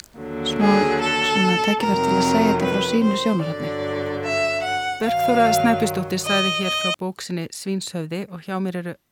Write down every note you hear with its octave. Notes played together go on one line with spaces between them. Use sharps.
D#2 D3 F#3
G#4
A4
F2 C3 D#3 F#3 A#4
B4
C5
G2 D3 F#3 D5
E5
F#5
G2 D#3 F#3 F5
D#5
D#5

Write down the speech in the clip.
smá svona tækifæri til að segja þetta frá sínu sjónarhóttni Bergþóra Snæbjörnsdóttir sæði hér frá bóksinni Svínshöfði og hjá mér eru